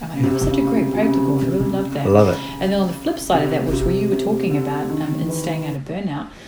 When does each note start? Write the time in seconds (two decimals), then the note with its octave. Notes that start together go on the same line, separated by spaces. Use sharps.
0.14 C#3
0.23 C3
0.50 C#3
0.64 C#3
0.76 C3
0.96 C3
1.01 C#3
3.34 C3
3.73 C3
4.12 C3
4.50 D3
4.90 D#3
5.29 E3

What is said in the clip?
I'm like, Yeah. that was such a great practical. I really loved that. I love it. And then on the flip side of that, which where you were talking about um, in staying out of burnout,